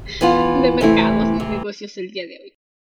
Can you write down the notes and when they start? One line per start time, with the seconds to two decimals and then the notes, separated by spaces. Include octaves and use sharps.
0.21 E3 B3 F4
0.81 C3 E3 A3 E4
1.40 C3 E3